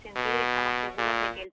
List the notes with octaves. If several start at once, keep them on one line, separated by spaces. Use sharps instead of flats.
B2
A#2